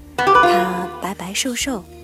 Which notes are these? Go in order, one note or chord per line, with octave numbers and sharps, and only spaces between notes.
B3
G4
B4
F4